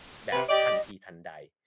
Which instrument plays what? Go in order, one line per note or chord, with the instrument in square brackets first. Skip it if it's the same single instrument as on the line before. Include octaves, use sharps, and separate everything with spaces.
[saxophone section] C3 B4
[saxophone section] G4 D5 [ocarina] D#5